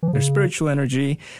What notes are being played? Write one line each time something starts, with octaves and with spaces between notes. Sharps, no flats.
E3
F3
C#3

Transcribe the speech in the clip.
their spiritual energy